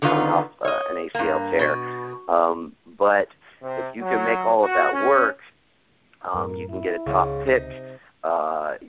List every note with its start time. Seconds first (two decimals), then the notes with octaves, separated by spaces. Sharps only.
0.02 D3 D#3 B3 D#4 F4 B4
0.65 C#5 D#5
1.15 G2 A#3
1.59 B2
3.62 C3
4.01 F#3
4.62 F#4
4.92 C#4
6.35 F#2 A2 A#4
6.69 E4
7.07 C#2 G#2 C#3
7.47 C3 D#4